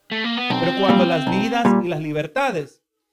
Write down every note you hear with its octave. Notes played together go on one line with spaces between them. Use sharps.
A3
A#3
B3
B1 C4
A#2 G3
B1
A#2 G3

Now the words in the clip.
Pero cuando las vidas y las libertades